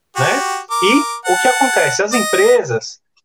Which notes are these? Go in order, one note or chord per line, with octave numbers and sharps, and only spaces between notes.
F#4 G4
A#4 D6
F#5 A5
D#5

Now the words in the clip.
né? E o que acontece? As empresas